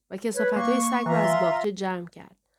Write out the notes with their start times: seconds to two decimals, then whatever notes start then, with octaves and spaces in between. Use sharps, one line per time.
0.35 B4 C#5
0.56 A#3 C#6
1.06 E3 F4 E5 A#5
1.24 C6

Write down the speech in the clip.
و کسافت های سگ را از باغچه جمع کرد.